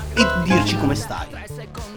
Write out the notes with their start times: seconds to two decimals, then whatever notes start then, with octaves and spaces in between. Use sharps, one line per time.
0.17 B4 C5 E5 F#6
0.50 G#2 C5 F5 G#5
0.68 G4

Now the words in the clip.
e dirci come stai.